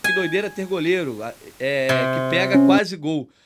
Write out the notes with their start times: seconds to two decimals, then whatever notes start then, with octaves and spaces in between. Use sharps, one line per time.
0.04 G#5
1.89 C3
2.55 C#4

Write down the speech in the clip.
Que doideira ter goleiro é, que pega quase gol.